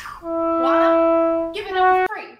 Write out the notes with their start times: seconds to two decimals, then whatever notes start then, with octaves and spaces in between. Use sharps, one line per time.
0.24 E4
1.71 F#4